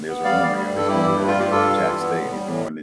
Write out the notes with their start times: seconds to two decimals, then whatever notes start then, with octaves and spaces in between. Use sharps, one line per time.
0.08 B3
0.24 G3 D5 F5
0.40 G3
0.56 G3
0.72 G2
0.77 A4
0.88 G3 E4 G4
1.04 G2
1.20 G3
1.27 F4
1.36 G2 G4
1.51 G2 F4 A4
1.67 G3
1.83 E3
1.99 B3
2.15 A2
2.31 G3
2.47 A2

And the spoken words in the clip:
There's a rumor, you know, he's going to, you know, Jack State, he's going to